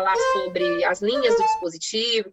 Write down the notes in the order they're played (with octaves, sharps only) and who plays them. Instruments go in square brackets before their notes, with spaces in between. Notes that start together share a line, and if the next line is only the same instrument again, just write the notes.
[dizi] A#4
C5
D5
D5
A#4
A5